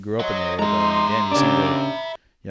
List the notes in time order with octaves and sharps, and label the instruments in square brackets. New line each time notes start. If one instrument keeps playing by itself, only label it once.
[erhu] C5 [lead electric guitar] C#5 F#5 [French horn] D#5
[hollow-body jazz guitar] G#3 [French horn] D#4 [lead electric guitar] E5 A#5 [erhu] C6
[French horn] D#2 [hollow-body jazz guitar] C#3 D4 [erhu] D6
[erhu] B5